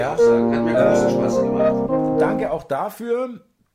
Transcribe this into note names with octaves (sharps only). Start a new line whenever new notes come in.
A#2 A#3 A#4
A#2 G3 C4 D#5
C3 G3 A#3 C5
D#5
D#3 C4 C5
A#4